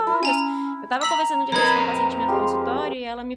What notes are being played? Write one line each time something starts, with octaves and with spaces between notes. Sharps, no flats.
E4 F4
C#4 G#5 A#5
A#5 E6 B6 F#7
F2 D#4 A#4 B4 C#5 B5 G#6
G#3 F4 G4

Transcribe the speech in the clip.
horas. Eu tava conversando um dia desse com uma paciente minha no consultório e ela me